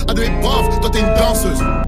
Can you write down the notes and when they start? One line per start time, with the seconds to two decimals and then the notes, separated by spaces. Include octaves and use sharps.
0.21 F3 G#3
0.52 A4 A#5 E7
0.95 A3 E5 G#5
1.34 C4
1.59 D1 E4 D#5 E6